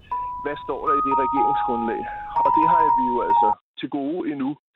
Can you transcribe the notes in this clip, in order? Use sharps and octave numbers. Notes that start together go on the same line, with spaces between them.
B5
D#6
A#5
G#5
A#5
B5
A#5
B5
A#5
B5
A#5
A#5
G#5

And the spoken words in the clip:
hvad står der i det regeringsgrundlag? Og det har vi jo altså til gode endnu.